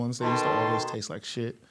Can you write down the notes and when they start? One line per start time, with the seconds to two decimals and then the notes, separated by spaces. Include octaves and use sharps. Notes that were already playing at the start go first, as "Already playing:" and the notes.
0.21 B2 D#3 A4 A5 C6